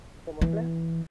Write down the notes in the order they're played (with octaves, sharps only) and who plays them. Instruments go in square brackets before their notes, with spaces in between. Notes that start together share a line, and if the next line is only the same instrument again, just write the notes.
[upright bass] E3